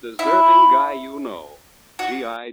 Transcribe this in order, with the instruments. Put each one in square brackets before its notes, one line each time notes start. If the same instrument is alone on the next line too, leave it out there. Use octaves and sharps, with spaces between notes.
[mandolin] E4
F#4